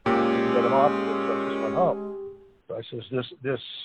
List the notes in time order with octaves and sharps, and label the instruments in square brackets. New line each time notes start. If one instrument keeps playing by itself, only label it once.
[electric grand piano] A#2 [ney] G#3 [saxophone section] C#4 [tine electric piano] G4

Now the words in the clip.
I couldn't get him off of it, so I just went home. So I says, "This this